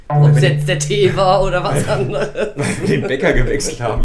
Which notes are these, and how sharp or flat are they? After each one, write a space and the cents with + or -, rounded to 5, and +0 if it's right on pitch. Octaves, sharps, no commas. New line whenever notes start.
D3 +0